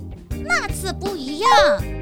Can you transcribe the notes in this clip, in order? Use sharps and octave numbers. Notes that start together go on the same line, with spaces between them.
C6
G#5
D5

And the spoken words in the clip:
那次不一样，